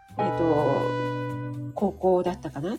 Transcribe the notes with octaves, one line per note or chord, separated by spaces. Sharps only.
B2 D4 A4 B4 D#5 G#5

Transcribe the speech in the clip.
えっ、ー、と、高校だったかな？